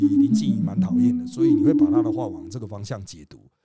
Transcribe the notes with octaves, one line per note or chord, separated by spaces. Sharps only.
D4
C#4
A3
G3
E3
F#3
B3
E4
D4
D4
D4
E4